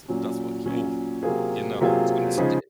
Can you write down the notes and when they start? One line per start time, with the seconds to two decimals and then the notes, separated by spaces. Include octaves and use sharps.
0.08 A#2 F#3 C#4
0.66 A#2 F#3 C#4
1.23 C3 F#3 A#3 F4 G#4
1.81 C3 F#3 A#3 F4 G#4
2.38 C#3 F3 G#3 D#4 G#4